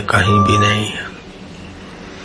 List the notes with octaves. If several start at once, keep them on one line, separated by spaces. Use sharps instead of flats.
F#2 D6